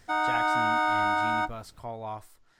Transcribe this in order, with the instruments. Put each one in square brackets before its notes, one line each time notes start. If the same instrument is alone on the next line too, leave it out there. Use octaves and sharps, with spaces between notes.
[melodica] D#4 F#5